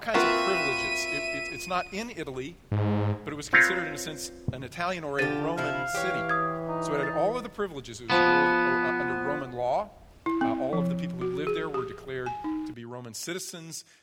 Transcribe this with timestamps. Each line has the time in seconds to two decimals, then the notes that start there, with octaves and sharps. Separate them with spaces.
0.14 A#3 C4 F4 F#4 A#4 B4 E5 D#7
2.72 G#2
3.53 C4 F4 B4 C#5 A#5
5.19 D3 F3 G4 A6 D#7
5.58 C3 F3 E4 F5
5.94 E3 G4 C#5
6.29 D#6 G#6
6.69 D#4
7.03 A6
8.10 F3 B3
10.26 E4
10.41 C4
10.73 F3
11.21 F#4
11.47 G#4
11.74 G4
12.26 G#5
12.44 D#4